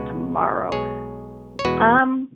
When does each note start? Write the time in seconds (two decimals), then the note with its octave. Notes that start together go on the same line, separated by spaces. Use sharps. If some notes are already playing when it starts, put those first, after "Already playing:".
Already playing: C#2 B2 G#3 F#4 B4
0.72 B1 B2 G#3 G#4 C#5
1.59 C#5
1.65 E2 B2 G#3 F#4 B4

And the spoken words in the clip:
tomorrow. Um,